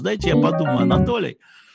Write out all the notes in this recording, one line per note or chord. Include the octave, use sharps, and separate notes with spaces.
C2 G4
D3 A#3 B3 D4
C#5 D#5 G5
C4 D5 F#5 A#5 F6
F#3 C#4 C7
D2 G2 C3 F#3 C#5 F#5